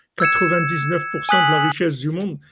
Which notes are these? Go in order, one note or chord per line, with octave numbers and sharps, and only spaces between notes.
E6 G#6 C#7 E7
G#5 D#6 F#6 B6 F#7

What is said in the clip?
99% de la richesse du monde.